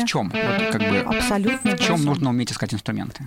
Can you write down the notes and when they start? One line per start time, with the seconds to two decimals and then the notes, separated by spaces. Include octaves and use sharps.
0.34 A3
0.46 G3
0.58 A3
0.80 A3
0.91 B3
1.11 A3
1.19 B3
1.47 C4
1.66 B3
1.80 B3
1.85 A3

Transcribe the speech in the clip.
В чем? Вот как бы... Абсолютно. В чем нужно уметь искать инструменты?